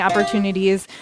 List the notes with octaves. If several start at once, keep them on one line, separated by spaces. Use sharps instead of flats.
F3
D#4
G4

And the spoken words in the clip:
opportunities